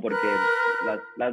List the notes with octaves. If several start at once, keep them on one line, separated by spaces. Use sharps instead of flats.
A#4 B4 F#6